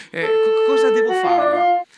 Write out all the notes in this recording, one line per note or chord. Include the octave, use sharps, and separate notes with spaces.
A4
F#4
F4
D4
F4